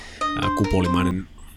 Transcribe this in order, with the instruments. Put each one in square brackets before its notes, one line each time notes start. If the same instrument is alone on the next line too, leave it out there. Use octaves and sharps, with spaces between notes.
[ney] D4 [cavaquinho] D#5
[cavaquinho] C5
A#4
[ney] D4
[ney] C4 [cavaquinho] C5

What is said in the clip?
ää, kupolimainen